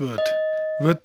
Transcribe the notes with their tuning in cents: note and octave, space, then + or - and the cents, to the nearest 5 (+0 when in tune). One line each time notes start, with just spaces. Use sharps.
D#5 +10